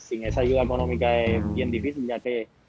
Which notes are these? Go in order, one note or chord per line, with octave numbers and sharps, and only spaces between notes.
D1 A1
E2
E2 G#2